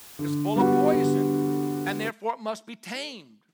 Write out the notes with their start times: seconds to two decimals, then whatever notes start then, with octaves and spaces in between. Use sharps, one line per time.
0.19 D3
0.56 G3 B3 F#4
0.93 D3